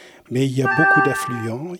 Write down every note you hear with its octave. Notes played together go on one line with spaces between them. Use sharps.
G4
A5
G4